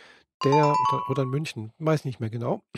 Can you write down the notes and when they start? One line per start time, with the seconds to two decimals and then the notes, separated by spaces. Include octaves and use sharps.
0.41 C6
0.52 A5
0.63 B5
0.74 B5
0.85 C#6